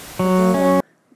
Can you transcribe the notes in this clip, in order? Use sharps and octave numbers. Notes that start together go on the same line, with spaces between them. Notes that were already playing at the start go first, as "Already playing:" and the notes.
F#3
C#4